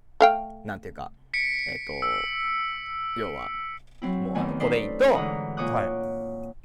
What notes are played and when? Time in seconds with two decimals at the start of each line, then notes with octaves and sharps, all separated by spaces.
0.21 A3 F5 G5
1.34 B6 C#7 D7
2.02 E6
4.02 F#3 C4 E4
4.35 E2 D#3 A3 G#5
4.60 C#4 D#4 A4 B4 C5 D5
5.14 G#2 D3 E3 F#5 A#5 D#6
5.57 A#2 C#5 D6 D#6 F#6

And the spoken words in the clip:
なんていうか、えっ、と、要は、もうあの、コデインと、はい